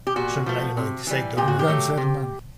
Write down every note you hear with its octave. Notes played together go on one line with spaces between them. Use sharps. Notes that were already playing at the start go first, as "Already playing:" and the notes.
G4
A#2 F#4
F3 A3
C3
E3 G3
A#2 G4
F#4
G4
F#3 A3
C3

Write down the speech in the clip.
yo en el año 96 tuve un gran ser humano.